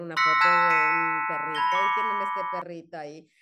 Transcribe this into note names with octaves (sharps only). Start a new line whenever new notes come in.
C6 E6 F#6 A#6 B6 C#7
A5 E6 F#6 G#6 B6 E7
B6 C#7 D#7 E7
B5 G#6 A#6 G7
D6 C#7